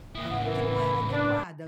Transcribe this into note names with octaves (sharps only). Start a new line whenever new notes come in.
A#3 E4 D#6
A2 C#3 F#5
E3 A#4
B5
D4